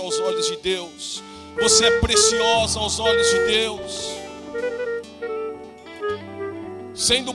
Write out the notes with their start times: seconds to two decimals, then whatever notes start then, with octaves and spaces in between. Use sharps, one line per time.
0.09 A4
1.57 A#4
1.70 A4
1.82 A#4
2.14 G#4
2.23 A4
2.32 A#4
3.06 A#4
4.54 A#4
4.62 B4
4.70 A#4
4.78 B4
4.86 A#4
5.22 A#4
5.28 A4
6.02 G#4
6.39 G4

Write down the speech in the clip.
aos olhos de Deus. Você é preciosa aos olhos de Deus. Sendo